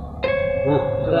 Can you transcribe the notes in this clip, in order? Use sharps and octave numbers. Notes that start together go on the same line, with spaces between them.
C5 C#5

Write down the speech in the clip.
ها؟